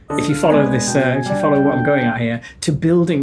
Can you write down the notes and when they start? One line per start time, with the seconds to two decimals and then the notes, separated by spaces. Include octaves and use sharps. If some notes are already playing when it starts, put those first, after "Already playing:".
0.10 D3 D#5
0.29 F5
0.49 G#3 B3 D4 G#5
0.68 G#5
0.87 B2 G5
1.14 G#5
1.26 G3 D4
1.39 G5
1.65 D3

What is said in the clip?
if you follow this, uh, if you follow what I'm going at here, to building